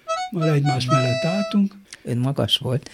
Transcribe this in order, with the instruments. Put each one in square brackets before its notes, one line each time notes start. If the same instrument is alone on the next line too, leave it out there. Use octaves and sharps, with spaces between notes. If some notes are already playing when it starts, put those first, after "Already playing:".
[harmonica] E5
F#5
E5
F#5
E5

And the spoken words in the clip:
már egymás mm. mellett álltunk. Ön magas volt?